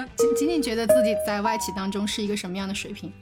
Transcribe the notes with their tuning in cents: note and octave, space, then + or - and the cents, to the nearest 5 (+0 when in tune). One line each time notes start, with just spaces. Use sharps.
A#4 -5
D#5 +0
A#5 +40